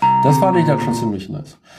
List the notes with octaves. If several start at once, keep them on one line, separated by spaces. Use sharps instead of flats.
C2 A#5
C3
A#2
A#2